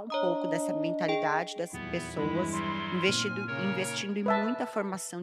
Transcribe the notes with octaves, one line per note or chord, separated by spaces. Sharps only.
D4 C#5 D#5 A#5 D#6
G#4 G5
D#1 E2 B3 E4
G2 E3 F3 G#3 B5
F#3 G3 C6
A#2 D#3 C4 G#5 F6
C#3 A#3 A#4 C#5
B4 E5 A5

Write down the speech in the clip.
um pouco dessa mentalidade das pessoas, investindo, investindo em muita formação